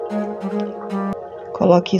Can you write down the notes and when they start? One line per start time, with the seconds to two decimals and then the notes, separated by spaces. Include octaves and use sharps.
0.10 G#3
0.41 G3
0.50 G#3
0.90 G3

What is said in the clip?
Coloque